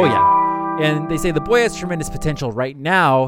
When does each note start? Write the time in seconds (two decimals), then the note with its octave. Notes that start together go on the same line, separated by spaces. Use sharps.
0.02 E3 G3 G4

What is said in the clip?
Oh, yeah. And they say the boy has tremendous potential right now.